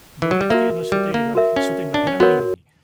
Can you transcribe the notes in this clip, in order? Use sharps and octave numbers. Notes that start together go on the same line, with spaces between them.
E3
F#3
G3
A#3 F#4 A#4 E5
G3
A#3
F#4 A#4 E5
C#4
D4
C#4
B3 F#4 A#4 C#5